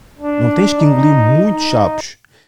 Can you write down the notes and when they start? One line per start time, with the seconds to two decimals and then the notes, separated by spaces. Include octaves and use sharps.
0.19 D4
0.79 D#4
1.40 D#4